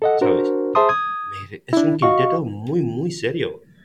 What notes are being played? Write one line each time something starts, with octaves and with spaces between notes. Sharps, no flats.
A4 D#5 F#5
D4 F#4 A#4 C5
G#4 C5 E5 A5 C6 D#6
D#6 G#6
D4 E4
F#4 D#5 F5 C#6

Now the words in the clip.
¿sabes? Me- es un quinteto muy muy serio.